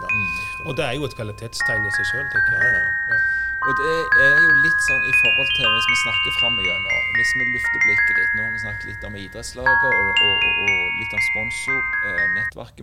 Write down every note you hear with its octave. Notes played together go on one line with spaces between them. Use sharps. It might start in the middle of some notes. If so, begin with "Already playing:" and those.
Already playing: C6 G6
D#7
G#5 C#6 F6 A#6
A#6
G#6
G#6
G6
A#6
G6
C6 D#6 G6
G#6
G#6
G#6
G#6
D#7
D#7
F7
G7
C6 D#6 G6 F7
C#7
F7
F7
C#7
C7
A#6
C7
A#5 F6 A#6
C7
G#6
G#6
A#5 C#6 F6 G#6
C7
F7
D#7
C#7
C7
C6 D#6 G6 C7
G#6
A#6